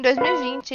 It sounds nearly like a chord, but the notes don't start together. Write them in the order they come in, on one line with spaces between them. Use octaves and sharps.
F5 B4 B5